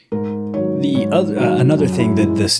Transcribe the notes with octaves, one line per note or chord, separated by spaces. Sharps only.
G#2 A#4
D#3 F#3 C#5
G#2 C#5
D#3 F#3 F#4
F#2
F#4
E4
E3 G#3 E4